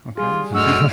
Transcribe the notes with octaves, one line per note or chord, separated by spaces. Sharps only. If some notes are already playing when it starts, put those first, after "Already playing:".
G3 F4 G#4
F#3 G#3 A3 D4 F#4 E6 F6